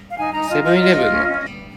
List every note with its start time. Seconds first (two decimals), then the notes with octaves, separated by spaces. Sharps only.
0.09 F5
0.18 D#4 G#5
0.33 D#4 A#5
0.48 F4 D#5
0.63 F4 D#5
0.75 C#5
0.80 F4 D#5
0.95 F4
1.11 C#4
1.26 C#4